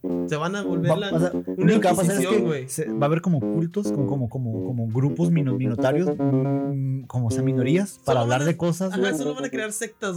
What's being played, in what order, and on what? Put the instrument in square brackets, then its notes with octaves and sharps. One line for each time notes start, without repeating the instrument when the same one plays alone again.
[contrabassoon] F#2
F2
F#2
E2
F2
F2
F#2
G2
G#2
A2
A#2
C3
A#2
A2
G#2
G#2
G2
F#2
E2
F2
F#2
G2
G#2
C#3
D3
D3
C#3
C3
C#3
C3
B2
D#3
C#3
D3
C#3
C3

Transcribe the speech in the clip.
se van a volver Va- la- o sea, una que va a pasar es que se- va a haber como cultos, como, como, como, como grupos mino- minotarios, mm, mm, como o sea, minorías, para hablar a- de cosas, Ajá, solo van a crear sectas,